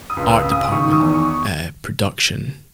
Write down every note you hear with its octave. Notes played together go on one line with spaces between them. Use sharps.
D#6
C#2
E6
C#3
D#6
D#3 C#6
D#6
E2
C#6